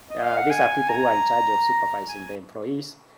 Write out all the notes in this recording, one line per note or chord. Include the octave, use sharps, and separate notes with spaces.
D#5
F5
F#5
G#5
A#5
G#5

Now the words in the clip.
uh, these are people who are in charge of supervising the employees.